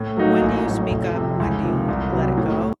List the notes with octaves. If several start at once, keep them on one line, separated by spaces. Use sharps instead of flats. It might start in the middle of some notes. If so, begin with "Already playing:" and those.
Already playing: A2
F#3 A#3 D#4 F#4
A1
A2 F#3
F1
F2 C3
C#2
C3 F3 A#3
C2
C3 F#3
A2